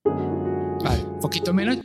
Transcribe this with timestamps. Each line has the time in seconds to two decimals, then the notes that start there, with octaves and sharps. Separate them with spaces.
0.05 F#2 D3 G#3 B3 G#4
0.18 F#4
0.31 F4
0.45 F#4
0.82 F4
1.43 G#4
1.50 F#4
1.58 F4